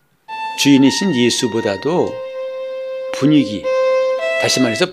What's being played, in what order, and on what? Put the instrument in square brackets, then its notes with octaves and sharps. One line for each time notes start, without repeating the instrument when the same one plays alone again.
[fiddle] A5
A#5
A#5
C5
C5
E5